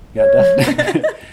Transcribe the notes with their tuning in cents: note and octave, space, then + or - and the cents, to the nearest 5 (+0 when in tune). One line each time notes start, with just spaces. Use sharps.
C#5 -10